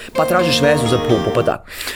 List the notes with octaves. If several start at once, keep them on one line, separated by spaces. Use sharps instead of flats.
D#2 D#3 A#3 C5
C5
A#4
G#4
G4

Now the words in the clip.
Pa tražiš vezu za pumpu, pa tako.